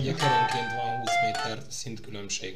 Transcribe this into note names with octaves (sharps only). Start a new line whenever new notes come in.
D4 F#4 A4 G5
G5
F5
A4 F#5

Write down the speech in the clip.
ugye körönként van 20 méter szintkülönbség.